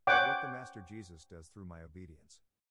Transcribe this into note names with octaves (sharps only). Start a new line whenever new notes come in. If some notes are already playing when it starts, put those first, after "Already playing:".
C#5 F#5 G5 D6